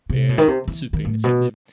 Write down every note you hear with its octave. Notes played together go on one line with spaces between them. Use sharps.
C3
B2
D#3
C3
E3
D#3
A2
B2